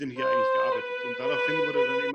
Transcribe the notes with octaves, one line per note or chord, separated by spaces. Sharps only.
C5
B4
B4
B4